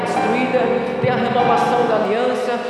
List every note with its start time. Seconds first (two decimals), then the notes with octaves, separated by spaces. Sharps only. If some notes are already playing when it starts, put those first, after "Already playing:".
Already playing: A#1 G#2 F3 F#5
0.16 A#1 G#2 F3 G5
0.57 D#2 D3 G3 A#3
0.98 D#2 D3 G3 A#3
1.39 D2 D3 F3 A#3 G5
1.48 G#5
1.56 G5
1.80 D3 F3 A#3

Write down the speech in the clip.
destruída, tem a renovação da aliança,